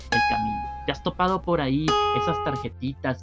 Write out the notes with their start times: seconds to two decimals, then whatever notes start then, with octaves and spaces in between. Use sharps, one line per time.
0.12 G#5
1.88 G#4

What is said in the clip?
el camino. ¿Te has topado por ahí esas tarjetitas